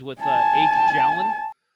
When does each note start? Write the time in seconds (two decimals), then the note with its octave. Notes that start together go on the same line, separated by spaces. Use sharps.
0.22 G#5 A5